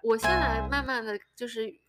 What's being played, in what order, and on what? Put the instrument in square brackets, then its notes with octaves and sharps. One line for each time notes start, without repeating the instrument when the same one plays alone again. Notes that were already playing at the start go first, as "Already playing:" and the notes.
[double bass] C2 [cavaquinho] C5 E5 G#5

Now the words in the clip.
我现在慢慢的就是